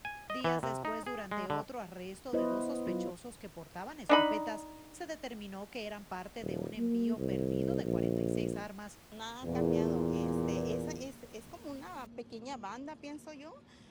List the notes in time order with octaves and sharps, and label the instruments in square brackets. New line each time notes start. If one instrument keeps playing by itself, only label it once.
[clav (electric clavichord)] G#5
D#5
E3
C3
D#4
G#4
G#3
D3
[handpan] B3 E4 B4 C5 D#5
F#3 B3 F4
[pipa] D4 D#4 B5
[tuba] D#1
A#3
C2
A#1
[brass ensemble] E2 A#2